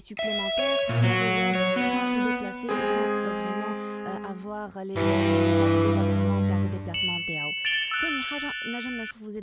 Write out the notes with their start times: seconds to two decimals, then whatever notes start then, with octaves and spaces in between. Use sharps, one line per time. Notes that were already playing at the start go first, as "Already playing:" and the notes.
0.19 E5
0.59 C#5
0.89 A#2
1.03 F#3
1.55 C#5
1.76 B3
2.69 G#3 C4 G#4
4.96 G2 E3
6.94 C#7 E7 F#7
7.65 A6 D7 F7 G7
7.91 E6 F#6